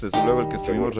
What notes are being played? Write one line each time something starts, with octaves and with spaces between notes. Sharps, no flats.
D#3 G3 D#4 G4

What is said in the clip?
Desde luego el que estuvimos Seguro.